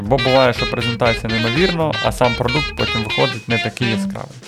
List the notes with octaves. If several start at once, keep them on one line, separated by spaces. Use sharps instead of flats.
G4
G#4
A#4
G#4
A#4
G#4
F4
D#4
F4
G#4
G4
G4
A#4
A#4
G#4
A#4
G#4
F4
G4
F4
G3